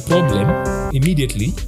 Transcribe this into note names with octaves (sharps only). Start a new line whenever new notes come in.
C3 C5
G3
C3 C5
G3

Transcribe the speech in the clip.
problem immediately.